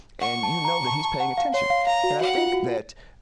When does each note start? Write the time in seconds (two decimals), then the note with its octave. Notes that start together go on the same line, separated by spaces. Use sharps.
0.21 F#5 C#6
0.43 A5
0.65 A#5
0.87 A5
1.05 A5
1.20 F#5
1.38 F5
1.53 C#5 C6
1.70 F5
1.87 F5 A#5
2.04 F#4
2.21 F#4 F#5
2.37 F4
2.53 F#4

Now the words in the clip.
and you know that he's paying attention. And I think that